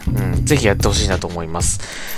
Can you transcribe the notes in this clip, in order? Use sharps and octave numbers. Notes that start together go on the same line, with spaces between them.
E1 C#4